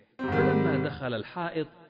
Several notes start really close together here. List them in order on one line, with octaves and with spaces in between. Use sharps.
C4 C3 G#2 D#3 G3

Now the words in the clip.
فلما دخل الحائط